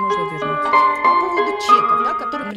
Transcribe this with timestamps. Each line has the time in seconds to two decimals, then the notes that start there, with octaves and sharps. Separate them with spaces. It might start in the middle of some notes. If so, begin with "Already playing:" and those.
Already playing: C6
0.10 G#4
0.42 D4
0.65 A#5
0.73 D4 C6
1.04 F4 C6
1.37 G#4 C6
1.68 A#3 D#6
2.00 A#3
2.33 D4